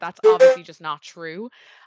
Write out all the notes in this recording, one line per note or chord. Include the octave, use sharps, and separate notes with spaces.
A4
C5